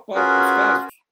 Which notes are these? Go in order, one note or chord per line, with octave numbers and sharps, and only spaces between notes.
C#4 F4 F#4 G#4 A#4 B4